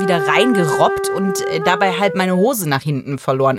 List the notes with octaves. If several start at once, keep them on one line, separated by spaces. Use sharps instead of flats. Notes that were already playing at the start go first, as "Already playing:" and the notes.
Already playing: G4
G#4
A#4
B4
C5
C#5